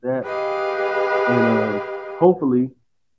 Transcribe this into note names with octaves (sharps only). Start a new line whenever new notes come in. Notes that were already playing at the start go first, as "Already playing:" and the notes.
G4 G#4 B4 D#5 F5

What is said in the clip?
that. And um, hopefully